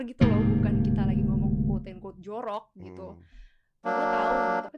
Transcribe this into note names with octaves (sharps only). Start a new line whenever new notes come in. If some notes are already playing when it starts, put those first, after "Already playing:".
D1 G#2 C3 A#3
F#3 A#3 D4